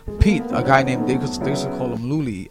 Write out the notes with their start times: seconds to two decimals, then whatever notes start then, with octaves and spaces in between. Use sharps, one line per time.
0.08 G#3
0.19 A3
0.29 A#3
0.39 B3
0.50 F#2 D#3 F#3 B3 C4
0.65 C#4
0.81 B3
0.95 B2 F#3 A3 D#4
1.40 C#3 F#3 B3 E4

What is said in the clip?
Pete, a guy named they used, they used to call him Luli.